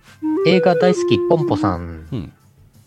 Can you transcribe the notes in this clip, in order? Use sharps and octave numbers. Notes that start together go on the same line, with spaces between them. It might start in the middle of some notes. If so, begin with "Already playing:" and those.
D#4
G4
B4
B4
G#4
F4
F4
D4
D#4